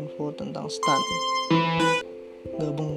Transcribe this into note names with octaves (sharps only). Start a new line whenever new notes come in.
C6
C6
E3
B4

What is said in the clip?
info tentang STAN. Gabung